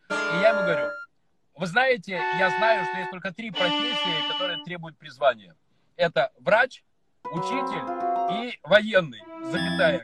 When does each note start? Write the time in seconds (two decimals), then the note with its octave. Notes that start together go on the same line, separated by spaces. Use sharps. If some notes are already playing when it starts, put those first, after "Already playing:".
0.10 A2 G#3 D4 F6
2.16 F#4 A5
3.55 D4 F#7
7.25 B4
7.36 F#3
7.52 C4
7.72 G#4
7.87 F4
8.00 F#4
8.16 A#5
8.28 G4
9.20 E4
9.57 F2 G#6 A6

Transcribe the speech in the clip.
И я ему говорю, вы знаете, я знаю, что есть только три профессии, которые требуют призвания. Это врач, учитель и военный, запятая.